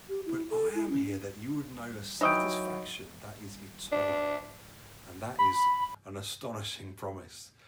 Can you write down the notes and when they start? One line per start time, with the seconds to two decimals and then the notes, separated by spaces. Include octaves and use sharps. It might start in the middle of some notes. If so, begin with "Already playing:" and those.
0.09 G4
0.26 E4
0.50 A4
0.75 E4
0.89 C#4
1.05 D4
2.21 E3 F#3 D#4 D#5 G5 B5 C#6 D7
3.92 D4
5.39 B5